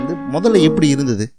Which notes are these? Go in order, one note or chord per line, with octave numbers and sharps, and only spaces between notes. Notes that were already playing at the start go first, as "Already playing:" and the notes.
Already playing: C#4
A3 C4 D#4 A#4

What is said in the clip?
வந்து முதல்ல எப்படி இருந்தது?